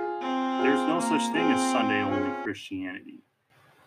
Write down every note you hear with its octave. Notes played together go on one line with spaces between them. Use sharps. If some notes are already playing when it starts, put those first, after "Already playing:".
Already playing: F4 G#4
C4
F4 G#4
A#3
C4 F4 G#4
C#4 F4 G#4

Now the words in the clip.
There's no such thing as Sunday only Christianity.